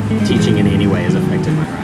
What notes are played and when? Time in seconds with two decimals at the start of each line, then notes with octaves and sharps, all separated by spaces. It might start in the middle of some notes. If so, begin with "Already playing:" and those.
Already playing: G#2
0.11 A3
0.20 G#3
0.29 G#2 F#3
0.38 E3 G#3
0.69 G#2
1.07 G#2 D#3 F#3
1.47 D#3